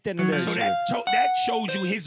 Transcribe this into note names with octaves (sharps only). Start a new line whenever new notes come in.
F#3
F3
F5
F#5
C5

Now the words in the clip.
then and there So that so that shows you his